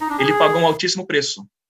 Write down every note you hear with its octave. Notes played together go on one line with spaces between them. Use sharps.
D#4
D4
G#4